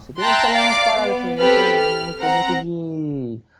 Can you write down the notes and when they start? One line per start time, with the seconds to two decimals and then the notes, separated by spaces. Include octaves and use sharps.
0.19 E5 G5 A5 A#5 C6 F#6
0.53 D5 F5 D6 C7
0.98 B3
1.38 C4 G4 A4 B4 B5 F6
1.78 F6
2.19 C4 F#5 A#5